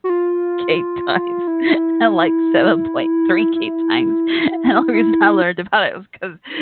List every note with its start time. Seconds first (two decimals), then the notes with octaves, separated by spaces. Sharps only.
0.04 F#4
0.10 F4
1.47 E4
3.55 E4
4.94 E4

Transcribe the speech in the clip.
k times and like 7.3k times. And the only reason I learned about it was because